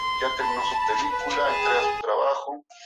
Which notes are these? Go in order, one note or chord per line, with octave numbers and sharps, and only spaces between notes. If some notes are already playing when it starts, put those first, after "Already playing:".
Already playing: C6
A5 B5
B4
G#4 A5